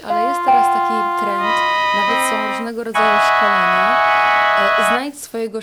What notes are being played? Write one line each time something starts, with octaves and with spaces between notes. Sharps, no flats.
F4 F5
F#5 G5
D#5 B5
C4
D#5 E5 F#5 G#5 B5 C#6